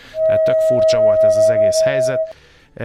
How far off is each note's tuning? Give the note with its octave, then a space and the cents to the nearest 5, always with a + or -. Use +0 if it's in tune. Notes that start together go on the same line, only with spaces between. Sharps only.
D#5 +40